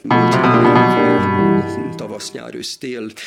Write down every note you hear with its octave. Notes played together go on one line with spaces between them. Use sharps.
B2 F3 A3
C3 F#3
B2
A#2 A#3 D4 G4
B2
B2 F#3
A#3 D4 G4
G2
E3 G3